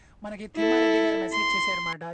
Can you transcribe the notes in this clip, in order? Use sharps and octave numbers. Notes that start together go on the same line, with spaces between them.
E4 A4
C6